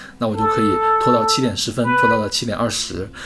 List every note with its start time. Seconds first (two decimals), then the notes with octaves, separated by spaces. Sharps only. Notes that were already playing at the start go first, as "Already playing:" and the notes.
0.35 A4
1.84 B4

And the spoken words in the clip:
那我就可以拖到七点十分，拖到了七点二十，